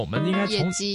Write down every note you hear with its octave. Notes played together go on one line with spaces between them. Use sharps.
G3 D#4
A3 F4 C#5 F5
F5